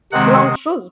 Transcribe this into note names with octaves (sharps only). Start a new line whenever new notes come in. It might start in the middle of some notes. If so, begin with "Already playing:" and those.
C3 D#3 G#3 C4 F#5